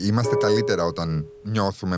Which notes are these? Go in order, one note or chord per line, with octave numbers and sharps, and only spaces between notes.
D4 F4 G#4 C#5 D#5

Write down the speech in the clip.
είμαστε καλύτερα όταν νιώθουμε